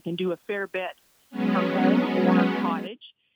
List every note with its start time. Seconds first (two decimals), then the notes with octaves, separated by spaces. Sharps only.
1.30 F#3 G#3 B3 C#4